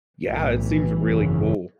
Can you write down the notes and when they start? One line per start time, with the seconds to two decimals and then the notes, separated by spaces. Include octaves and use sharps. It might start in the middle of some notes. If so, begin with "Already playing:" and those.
0.25 B1 A2 E3
1.03 G#1 F#2 C#3